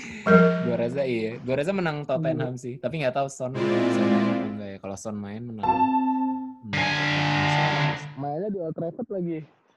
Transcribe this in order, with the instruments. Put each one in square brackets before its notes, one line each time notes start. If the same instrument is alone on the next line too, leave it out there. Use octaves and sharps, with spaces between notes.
[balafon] F3 G3 A#4
[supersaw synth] A#2 G#3 C4 E4 F4 D5
[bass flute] C4 [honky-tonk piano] A5
[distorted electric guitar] D3 G#5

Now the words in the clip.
Gua rasa iya. Gua rasa menang Tottenham Iya. sih. Tapi nggak tahu Son bisa main apa enggak ya. Kalau Son main menang menang Tottenham sih gua Nah, rasa. mainnya di Old Trafford lagi.